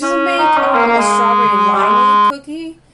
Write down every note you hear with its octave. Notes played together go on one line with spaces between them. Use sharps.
C#4
D#4
C#4
A#3
A#3
G#3
G3
G#3